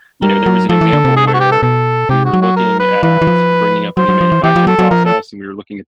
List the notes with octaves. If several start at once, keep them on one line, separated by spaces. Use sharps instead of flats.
G3 A#4
F#3
F3 A4
E3
D3
C3
G#4
A4
F#4
G4
A4
B2 A4
C3 G4
F#4
F#3
F#4
A#4
B4
E3 B4
E3
F3
F#3 C5
F#3
F3
E3
E3 G4
F3
F#3 A4
F#3
F3 A#4
A4